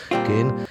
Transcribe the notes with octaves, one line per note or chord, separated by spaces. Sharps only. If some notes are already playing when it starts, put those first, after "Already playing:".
A#2 G3 C4 F4